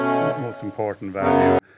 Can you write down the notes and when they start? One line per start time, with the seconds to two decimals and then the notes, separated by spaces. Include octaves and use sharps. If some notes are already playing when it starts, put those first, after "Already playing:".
Already playing: B2 A3 C#4
1.18 F#2 C#3 F#3 B3